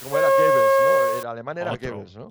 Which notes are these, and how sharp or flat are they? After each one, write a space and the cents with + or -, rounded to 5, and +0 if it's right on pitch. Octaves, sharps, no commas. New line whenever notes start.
C#5 -40